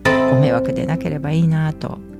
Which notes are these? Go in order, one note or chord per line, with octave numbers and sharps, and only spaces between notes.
C4 A4 D#5 E5 A5 B5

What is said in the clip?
ご迷惑でなければいいなと